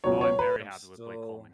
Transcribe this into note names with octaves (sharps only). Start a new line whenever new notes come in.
C#2 B2 F#3 C#5
C#5
B4